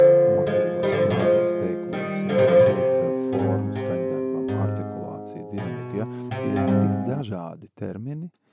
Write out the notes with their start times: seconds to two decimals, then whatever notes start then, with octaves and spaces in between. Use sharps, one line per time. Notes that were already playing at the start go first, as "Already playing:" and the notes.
Already playing: D3 F3
0.46 F3 G#3
0.83 D#3 G3
0.92 D3 F3
1.10 B2 D3
1.19 F3 G#3
1.93 D#3 G3
2.29 D3 F3
2.38 C3 D#3
2.47 D3 F3
2.59 B2
2.66 C3
3.33 B2
3.39 G#2
3.75 C3
4.48 G#2
5.58 B2
6.31 C3
6.56 G2
6.68 G#2